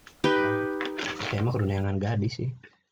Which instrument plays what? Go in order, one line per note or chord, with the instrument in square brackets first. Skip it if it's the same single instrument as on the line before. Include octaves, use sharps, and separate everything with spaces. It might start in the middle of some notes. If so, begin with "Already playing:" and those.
[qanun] D#4 G4 B4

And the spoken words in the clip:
udah lah. Kayak mah kudu neangan gadis sih.